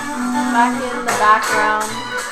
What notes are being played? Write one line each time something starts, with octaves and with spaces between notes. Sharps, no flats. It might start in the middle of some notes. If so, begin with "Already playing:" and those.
B3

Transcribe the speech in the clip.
back in the background?